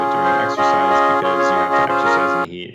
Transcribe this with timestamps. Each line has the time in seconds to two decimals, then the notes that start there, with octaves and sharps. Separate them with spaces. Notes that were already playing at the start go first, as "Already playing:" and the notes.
Already playing: C#4 F4 G#4
0.25 C5
0.57 C#4 F4 G#4 D#5
0.90 D#5
1.22 C#4 F4 G#4 C#5
1.39 C#5
1.56 D#5
1.72 D#5
1.88 C#4 F4 G#4 C5
2.05 A#4